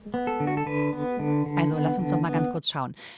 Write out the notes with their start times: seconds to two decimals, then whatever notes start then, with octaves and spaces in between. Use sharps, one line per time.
0.14 B3
0.27 A4
0.40 D3
0.47 F#4
0.57 A4
0.66 D3 B4
0.93 B3
1.19 D3
1.46 D3
1.72 B3
1.99 D3
2.25 B3